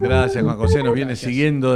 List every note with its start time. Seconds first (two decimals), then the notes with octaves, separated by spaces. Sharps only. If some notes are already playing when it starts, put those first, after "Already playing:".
Already playing: G4
0.12 F2
0.38 D#3 A3
0.63 F2 A4
0.81 A#4